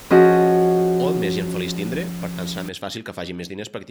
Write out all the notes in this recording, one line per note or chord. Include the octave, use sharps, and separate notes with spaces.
F3 C#4 F#4 G#4 D#5